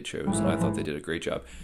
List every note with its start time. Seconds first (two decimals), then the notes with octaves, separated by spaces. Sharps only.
0.25 A1 G#2 E3 G3
0.44 F#3
0.60 F3